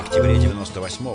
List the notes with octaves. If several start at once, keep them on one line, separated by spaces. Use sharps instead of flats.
E2 B2 A4 C5